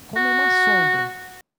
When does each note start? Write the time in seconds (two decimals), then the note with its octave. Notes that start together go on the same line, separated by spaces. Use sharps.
0.16 F#4